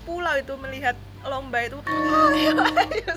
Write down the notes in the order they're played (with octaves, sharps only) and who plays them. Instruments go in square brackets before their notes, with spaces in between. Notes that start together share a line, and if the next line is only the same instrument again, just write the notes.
[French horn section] F3 D4 D#4 [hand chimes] C#6 A6 A#6